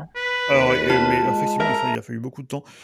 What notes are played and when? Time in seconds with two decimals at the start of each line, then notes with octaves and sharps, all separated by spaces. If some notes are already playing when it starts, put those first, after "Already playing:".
0.16 B4
0.51 D#2
0.90 F4 A5
1.23 G#3
1.60 A#4 E5 A#5